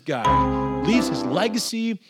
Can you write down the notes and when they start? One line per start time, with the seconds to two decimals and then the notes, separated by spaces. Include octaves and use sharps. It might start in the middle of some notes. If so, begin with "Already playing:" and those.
0.25 C2 C#3 G#3 C4 G#4 B5
0.93 G2 D4 E4